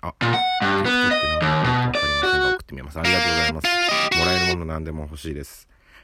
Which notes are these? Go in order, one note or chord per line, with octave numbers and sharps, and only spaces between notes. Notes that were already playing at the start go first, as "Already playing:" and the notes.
A#2
F#5
G2
B3
D#5
D#2
B2
D5
F#4
A#3
F4
G4 D#5
F#4